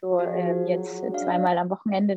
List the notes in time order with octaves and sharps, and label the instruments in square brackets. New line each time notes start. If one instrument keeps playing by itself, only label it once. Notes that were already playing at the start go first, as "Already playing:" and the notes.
[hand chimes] F#4
[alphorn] F3 [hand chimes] G#4
[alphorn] F#3
[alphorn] D4 [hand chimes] F5